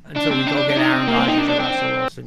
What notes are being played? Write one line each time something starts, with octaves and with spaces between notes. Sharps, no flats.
D4
C4
D4
D4
D4
D#4
C4
A#3
C4
D#4
D4
D4
C4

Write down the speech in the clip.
until we go get Aaron Rodgers or Russell Wilson